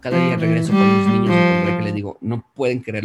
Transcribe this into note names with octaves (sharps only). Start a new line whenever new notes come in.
F3
E3
G3
F3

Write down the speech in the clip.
Cada día regreso con los niños y con Rey que le digo, no pueden creer